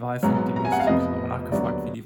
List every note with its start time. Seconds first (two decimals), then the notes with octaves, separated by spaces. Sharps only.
0.23 G#1 G#2 F#3 B3
0.56 A#5
0.65 G#5
0.72 F#5
0.80 F5
0.87 F1 F2 F3 B3 D#5
1.52 D#2 D3 F#3 B3 D4 D5